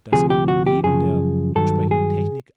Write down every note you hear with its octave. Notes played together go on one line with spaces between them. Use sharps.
D2 C3 F3 G#4
G4
F#4
G4
F#2 C#3 F3 G#4
G2 D#3 F#3 A4
G#4